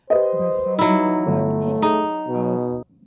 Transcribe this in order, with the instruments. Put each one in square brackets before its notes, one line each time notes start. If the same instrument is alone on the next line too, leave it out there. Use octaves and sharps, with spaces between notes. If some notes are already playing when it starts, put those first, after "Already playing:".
[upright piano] G4 B4 D#5 [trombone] C5
[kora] F#3 E4 [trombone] D#4
[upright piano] G1 [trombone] A3
[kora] D#4 [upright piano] G#4
[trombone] B2